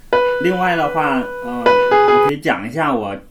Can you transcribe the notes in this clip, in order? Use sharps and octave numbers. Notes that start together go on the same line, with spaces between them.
B4
B4
G#4
G#4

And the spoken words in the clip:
另外的话，呃，我可以讲一下我